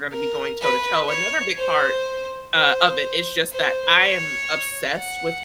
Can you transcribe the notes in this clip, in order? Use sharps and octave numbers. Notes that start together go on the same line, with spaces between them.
A#4
B4
C#5
C5
C5
C5
C#5
F#5